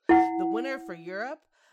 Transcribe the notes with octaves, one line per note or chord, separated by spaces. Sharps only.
E4 F#5